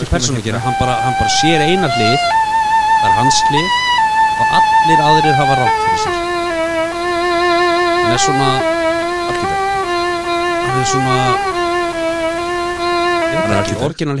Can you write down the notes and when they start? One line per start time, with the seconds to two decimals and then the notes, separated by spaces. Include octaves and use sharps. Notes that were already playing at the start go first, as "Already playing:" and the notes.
0.62 G5
1.88 F5
2.30 A5
3.57 B5
3.98 A5
4.40 A5
5.24 G5
5.67 A4
6.08 F4
6.50 E4
6.92 F4
8.18 G4
8.60 E4
9.02 F4
9.44 G4
9.86 F4
10.27 F4
10.70 G4
11.54 F4
11.95 E4
12.38 F4
12.79 F4
13.22 E4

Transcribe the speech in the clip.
ekki persónu að gera, hann bara, hann bara sér eina hlið Það er hans hlið Og allir aðrir hafa ránt fyrir sér. Hann er svona Arkitekt. Hann er svona Ég veit ekki, orginal